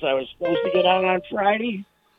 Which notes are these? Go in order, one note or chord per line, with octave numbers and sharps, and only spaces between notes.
C5
A#4
C#5
D5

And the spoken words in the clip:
I was supposed to get out on Friday,